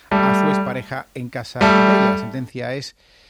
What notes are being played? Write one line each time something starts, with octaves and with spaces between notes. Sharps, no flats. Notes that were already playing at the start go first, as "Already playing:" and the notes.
G3 A3
G3 A3